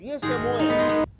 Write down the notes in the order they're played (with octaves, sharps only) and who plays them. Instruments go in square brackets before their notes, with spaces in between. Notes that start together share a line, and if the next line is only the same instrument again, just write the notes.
[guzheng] G#2 D#3 F#3 G#4
D#4
B3
G#3
B3